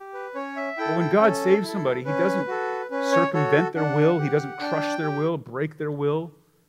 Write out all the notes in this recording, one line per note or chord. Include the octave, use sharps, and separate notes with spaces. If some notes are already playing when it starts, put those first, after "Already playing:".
Already playing: G4
B4
C#4 C#5
E5
E4 A4 G5
G5
C#4 A4
E4
A4
C#4 B4
F#4 A4
C#4 B4
C#5
F#4 A4 C#5
D4 F#5
G4
D4 G5
G4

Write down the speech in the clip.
Well, when God saves somebody, He doesn't circumvent their will, He doesn't crush their will, break their will,